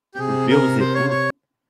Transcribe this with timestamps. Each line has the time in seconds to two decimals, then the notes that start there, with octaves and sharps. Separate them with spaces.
0.15 G4
0.19 C3 G#4
0.50 A#4
0.80 C5
0.95 C#5
1.10 C#5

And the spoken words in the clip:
por Beuzebu,